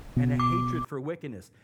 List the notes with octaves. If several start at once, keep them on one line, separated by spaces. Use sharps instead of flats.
B2 B3
D6